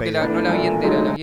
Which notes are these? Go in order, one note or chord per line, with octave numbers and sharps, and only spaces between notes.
A2 B3 D4
A1 A#2
D3 F#3 G#3 A3 D#4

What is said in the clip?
que la- Spader, no la vi entera, la vi